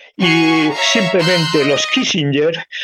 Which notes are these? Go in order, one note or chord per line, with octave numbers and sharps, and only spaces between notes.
F#4 G#5 C#6
C#5 E5 F5 A#5
A#5 C6 E6 F#6 G6
D#5